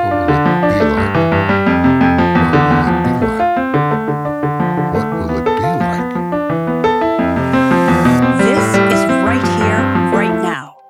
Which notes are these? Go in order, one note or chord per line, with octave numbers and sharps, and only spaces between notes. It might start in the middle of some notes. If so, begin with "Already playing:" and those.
Already playing: F4
D4
D3
F3
D4
A3
G2
E3
G2
G3
F2
C3
F2
F3
E2
D3
E2
F3
B2
A3
F4
C4
D3
A3
D3
D4
D3
F3
D3
A3
E3
B3
A4
F4
F3
B3
F3
D4
E3
B3
A4
E4
F2
C3
C4
F3
E2
B2
C4
G3
A2
G3
E4
C4
G2
F3
G2
C4
F3
A3
E4